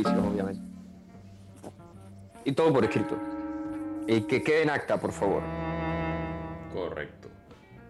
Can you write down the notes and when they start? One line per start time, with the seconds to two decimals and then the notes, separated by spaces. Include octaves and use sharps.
0.05 F#3 A3 C4
2.83 D4 D#4 A4 C#5 G#5
5.02 D#2 E3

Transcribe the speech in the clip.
edificios obviamente. Y todo por escrito. Y que quede en acta, por favor. Correcto.